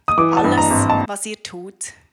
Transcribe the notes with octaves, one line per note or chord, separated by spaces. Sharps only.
D#6
E3 D6
A5
G2
A#5
G#1
A5